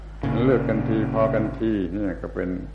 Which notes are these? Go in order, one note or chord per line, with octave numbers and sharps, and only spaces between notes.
A#2 C#3